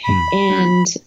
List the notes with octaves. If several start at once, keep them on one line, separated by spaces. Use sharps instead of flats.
B5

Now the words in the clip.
Hmm. And